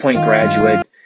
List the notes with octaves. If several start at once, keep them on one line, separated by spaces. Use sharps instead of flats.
D#3 F4
G2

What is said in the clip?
Point graduate